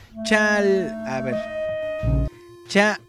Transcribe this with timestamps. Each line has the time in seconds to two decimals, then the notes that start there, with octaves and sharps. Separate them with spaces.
0.11 A3
1.32 D#5
2.03 A#1 C#3